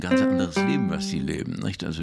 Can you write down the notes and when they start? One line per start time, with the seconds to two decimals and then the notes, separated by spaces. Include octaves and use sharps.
0.11 C4
0.56 G3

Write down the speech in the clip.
ganz anderes Leben, was sie leben, nicht? Also